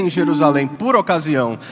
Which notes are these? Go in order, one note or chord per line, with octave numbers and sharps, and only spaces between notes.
D4